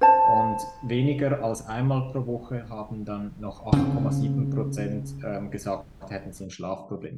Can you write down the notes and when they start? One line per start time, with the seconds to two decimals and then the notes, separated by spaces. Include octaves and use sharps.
0.01 C5 A5
3.72 C#3 C4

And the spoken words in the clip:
Und weniger als einmal pro Woche haben dann noch 8,7 Prozent ähm, gesagt, hätten sie ein Schlafproblem.